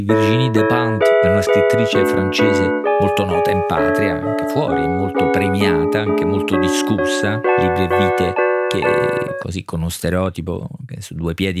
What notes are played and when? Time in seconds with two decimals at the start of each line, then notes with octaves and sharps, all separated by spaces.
0.09 E4 A4 C#5
0.55 E4 A4 C#5
1.01 G#4 B4 E5
1.47 G#4 B4 E5
1.93 A3 D4 F#4 B4
2.39 A3 D4 F#4 B4
2.84 G#4 D5 G#5
3.31 G#4 D5 G#5
3.76 D4 A4 C#5 E5
4.22 D4 A4 C#5 E5
4.68 C#4 G#4 B4 F#5
5.15 C#4 G#4 B4 F#5
5.60 A3 D4 G#4
6.07 A3 D4 G#4
6.53 D4 F#4 C#5
6.98 D4 F#4 C#5
7.44 F#4 B4 D5 F#5 A5
7.91 F#4 B4 D5 F#5 A5
8.36 F#4 B4 D5 A5
8.82 F#4 B4 D5 A5
9.28 C#5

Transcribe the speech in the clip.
Virginie Despentes è una scrittrice francese molto nota in patria, anche fuori, è molto premiata, anche molto discussa, libri e vite che così con uno stereotipo che su due piedi